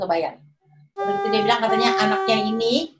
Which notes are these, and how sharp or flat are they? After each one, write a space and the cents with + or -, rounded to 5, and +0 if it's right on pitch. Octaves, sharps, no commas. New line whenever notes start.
G4 +30
G4 -30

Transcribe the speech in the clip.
usah bayar udah gitu dia bilang katanya anaknya ini